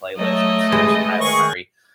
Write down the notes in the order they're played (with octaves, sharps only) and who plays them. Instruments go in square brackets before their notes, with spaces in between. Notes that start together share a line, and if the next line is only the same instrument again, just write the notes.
[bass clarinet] F#3 [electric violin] A3 D#5
[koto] G#3 [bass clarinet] B4
[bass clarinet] D#3 [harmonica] G#4 C#6